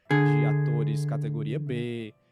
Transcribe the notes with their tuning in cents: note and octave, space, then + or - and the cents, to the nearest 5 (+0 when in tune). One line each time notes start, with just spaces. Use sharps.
D3 +0 G#4 +0